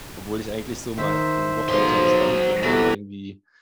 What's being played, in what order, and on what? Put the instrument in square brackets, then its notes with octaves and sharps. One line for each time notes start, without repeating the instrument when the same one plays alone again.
[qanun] D#3 [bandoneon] C5 E5
[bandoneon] G#2 B2 F3 [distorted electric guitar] F#3 C6 [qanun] G#4 A4 [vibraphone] C5
[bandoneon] C3 G3 F#4 [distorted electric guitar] E3 [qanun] B3 G4 D5 [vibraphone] A4